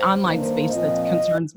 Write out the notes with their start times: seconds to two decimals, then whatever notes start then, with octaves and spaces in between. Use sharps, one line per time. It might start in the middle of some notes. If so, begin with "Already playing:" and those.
Already playing: C5
0.23 G2 D#3 A#3 D4
0.70 A#2 F3 C4 D#5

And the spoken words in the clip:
online space that concerns